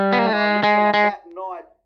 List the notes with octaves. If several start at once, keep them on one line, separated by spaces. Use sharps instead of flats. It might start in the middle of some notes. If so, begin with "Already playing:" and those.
Already playing: G3
B3
A#3
A3
G#3
G#3
G#3